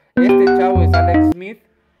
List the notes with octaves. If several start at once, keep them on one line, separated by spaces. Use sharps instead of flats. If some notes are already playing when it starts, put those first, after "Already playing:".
B3
G4
F#5
F2
F5
D#4